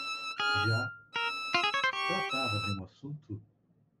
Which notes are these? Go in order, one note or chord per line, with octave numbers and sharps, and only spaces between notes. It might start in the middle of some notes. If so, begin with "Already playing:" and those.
Already playing: E6
G#4 F6
A#4 E6
F4
G#4
C#5
C5
G4 C#6
E6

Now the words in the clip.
já tratava de um assunto